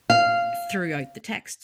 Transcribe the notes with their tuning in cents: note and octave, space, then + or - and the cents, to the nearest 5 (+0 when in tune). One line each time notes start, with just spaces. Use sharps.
F5 -10